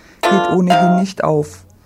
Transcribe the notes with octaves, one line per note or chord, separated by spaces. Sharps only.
A3 B3 D4 F4
C3 D#4 F5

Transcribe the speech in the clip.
geht ohnehin nicht auf.